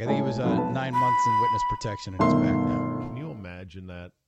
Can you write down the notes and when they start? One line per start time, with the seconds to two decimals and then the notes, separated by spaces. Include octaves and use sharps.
0.06 A2 G#3 A4 C#5 G#5
0.43 B1 F2
0.57 B4 A5
0.94 B5
2.19 G1 B2 D#3 A3 E5 C6